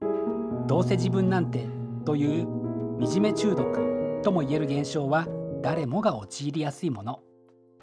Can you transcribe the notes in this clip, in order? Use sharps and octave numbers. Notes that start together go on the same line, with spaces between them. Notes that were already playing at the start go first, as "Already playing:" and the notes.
G3 E4 G#4
A#3
B2
B2
A#3
B2
G#3
A#2
B3
G#4
A#2 D#4 G4
B3
E4
G#3
D#3 D#4 G4
E4 G#4
D#3
G#4 B4
B3
A#4 C#5
B3 A#4 C#5
D#3
B3
G#3 B4 D#5
C#3
E3
E3 A#4 C#5
C#3
B4 D#5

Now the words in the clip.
どうせ自分なんてという惨め中毒とも言える現象は誰もが陥りやすいもの。